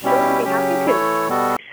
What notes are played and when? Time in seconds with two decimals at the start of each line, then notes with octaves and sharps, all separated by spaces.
0.03 B2 G3 C#4 E4 G4
0.44 C#3 F#3 C#4 G4
0.86 E3 A3 E4 A4 C#5
1.27 B2 G3 B3 F#4 A4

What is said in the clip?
sure. I'd be happy to.